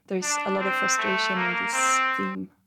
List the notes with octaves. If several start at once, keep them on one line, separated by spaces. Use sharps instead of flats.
D4
C4
A3
A#3
C4